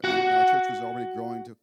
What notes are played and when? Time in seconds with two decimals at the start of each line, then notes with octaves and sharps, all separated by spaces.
0.04 F#4 F#5